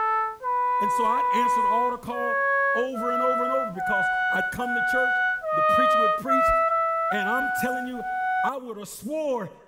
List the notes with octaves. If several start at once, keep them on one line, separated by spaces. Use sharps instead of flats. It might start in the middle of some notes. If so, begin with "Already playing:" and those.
Already playing: A4
B4
C#5
E5
F#5
F#5
D#5
E5
E5
F#5
F#5